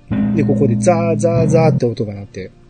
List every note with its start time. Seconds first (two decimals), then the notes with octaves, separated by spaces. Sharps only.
0.11 A#2 G#3 C4
1.36 C3 F3 G#3 C4